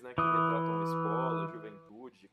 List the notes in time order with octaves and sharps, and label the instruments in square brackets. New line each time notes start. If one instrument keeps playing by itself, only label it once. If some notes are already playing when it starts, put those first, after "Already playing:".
[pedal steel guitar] E3 D#6